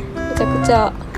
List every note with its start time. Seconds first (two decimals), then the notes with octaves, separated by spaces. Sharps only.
0.15 E4
0.39 C3 C#5
0.62 F5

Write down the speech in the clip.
めちゃくちゃ